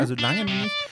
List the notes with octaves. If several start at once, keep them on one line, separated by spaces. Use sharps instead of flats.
D4
C3
D5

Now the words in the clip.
also lange noch nicht.